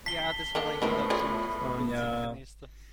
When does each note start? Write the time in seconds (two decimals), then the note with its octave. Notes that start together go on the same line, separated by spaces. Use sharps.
0.06 A5 B6 C7 G7
0.55 A#3 D4 A4
0.82 A2 A3 B3 C#4 A#4 C5
1.10 F4 C#5 D5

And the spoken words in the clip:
Ja, das hat ja jeder gesucht, der Oh, ja.